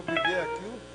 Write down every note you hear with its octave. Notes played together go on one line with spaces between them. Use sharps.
E4
E5
G#5
A#4